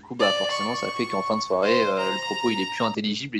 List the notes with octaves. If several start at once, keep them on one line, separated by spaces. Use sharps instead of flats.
D5
C#6
C5
A#5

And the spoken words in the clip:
coup bah forcément ça fait qu'en fin de soirée le propos il est plus intelligible